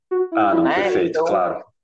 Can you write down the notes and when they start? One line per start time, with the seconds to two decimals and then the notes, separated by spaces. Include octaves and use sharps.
0.11 F#4
0.32 E4
0.52 E4
0.83 F#4